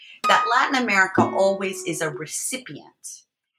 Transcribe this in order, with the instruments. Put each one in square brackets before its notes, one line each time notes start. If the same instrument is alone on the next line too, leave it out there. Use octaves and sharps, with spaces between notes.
[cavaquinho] D#6
[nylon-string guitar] F#4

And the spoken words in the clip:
That Latin America always is a recipient,